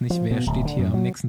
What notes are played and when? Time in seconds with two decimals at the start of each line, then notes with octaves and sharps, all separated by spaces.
0.10 F3
0.31 B2
0.47 D1
0.65 D3
0.79 F#2
0.94 F#3